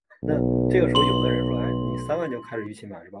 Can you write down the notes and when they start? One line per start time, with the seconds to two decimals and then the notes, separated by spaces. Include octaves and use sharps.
0.23 B1
0.95 C6 F#7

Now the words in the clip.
那这个时候，有的人说，哎，你三万就开始预期买是吧？